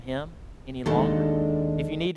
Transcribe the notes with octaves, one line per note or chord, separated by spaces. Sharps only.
D#2 D#3 G#3 D4 A4 A5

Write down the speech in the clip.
Him any longer. If you need